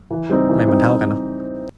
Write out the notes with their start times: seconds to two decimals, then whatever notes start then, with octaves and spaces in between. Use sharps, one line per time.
0.11 E3
0.29 G3 C4 D#4
0.49 E3
0.67 G3 C4 D#4